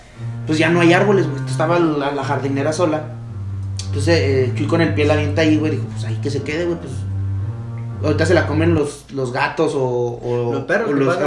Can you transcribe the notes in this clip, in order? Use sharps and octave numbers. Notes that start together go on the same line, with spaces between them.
A#2
C3
D3
A#2
A#2
G2
G2
A2
G2
A2
A2
F2
G2
A#2
G2
G2